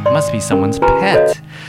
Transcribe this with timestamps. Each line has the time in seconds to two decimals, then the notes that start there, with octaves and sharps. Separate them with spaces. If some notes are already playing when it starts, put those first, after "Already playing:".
0.06 D5 C6
0.51 C#4 A#4
0.82 F4 G4 B4 G#5 A#5
1.12 F#4 A4 C#5 D#5 F5